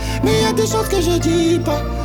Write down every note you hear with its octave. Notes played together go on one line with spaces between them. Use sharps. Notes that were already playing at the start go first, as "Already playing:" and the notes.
C4
D#3
B3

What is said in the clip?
Mais y a des choses que je dis pas.